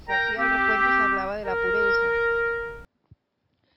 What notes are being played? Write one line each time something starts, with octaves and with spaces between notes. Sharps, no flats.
A#4 G5 A#5
C4 G4
A#4